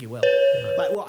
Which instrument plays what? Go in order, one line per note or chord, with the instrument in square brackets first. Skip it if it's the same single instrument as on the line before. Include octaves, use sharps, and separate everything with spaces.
[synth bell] B4 C#5